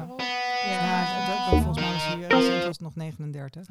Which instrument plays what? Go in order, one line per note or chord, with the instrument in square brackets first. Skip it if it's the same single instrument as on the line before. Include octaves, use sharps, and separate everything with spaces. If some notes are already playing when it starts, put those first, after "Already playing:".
[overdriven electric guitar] B3
[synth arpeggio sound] D#2
[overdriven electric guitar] D#4 A#4
[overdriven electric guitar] F3 [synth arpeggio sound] C4 A#4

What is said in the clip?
euro? kost Ja. een, Ja, d- een d- testje volgens mij was hier recent was het nog 39.